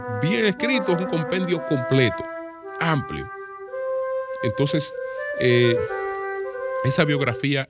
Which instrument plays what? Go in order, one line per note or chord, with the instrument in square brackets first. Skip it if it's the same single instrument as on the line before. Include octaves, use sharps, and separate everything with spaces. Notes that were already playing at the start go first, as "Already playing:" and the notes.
Already playing: [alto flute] B3
D4
C4
B3
C4
B3
C4
C4
E4
G4
B4
C5
C5
C5
C5
C5
B4
C5
D5
D5
C5
B4
A4
G4
C5
B4
C5
B4
G4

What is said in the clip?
bien escrito es un compendio completo, amplio. Entonces, eh, esa biografía